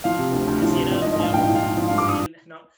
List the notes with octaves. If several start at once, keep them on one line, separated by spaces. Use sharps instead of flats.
F3 F5
C3
D2
D2
F3
C3
F3
D#5
G#2
D#5
A#1 F5
A#1 G5
F3
F5
G#2
F3
F5
G2
D6
D#6